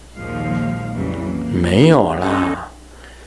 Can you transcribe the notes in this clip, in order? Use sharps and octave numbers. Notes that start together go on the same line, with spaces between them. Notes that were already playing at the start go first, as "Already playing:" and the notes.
D#2 A#2 F3 G#3 A#3 F5
F2 C#3 E3 F#3 G3
A#3
C#4 A4 D#5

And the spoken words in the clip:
没有啦。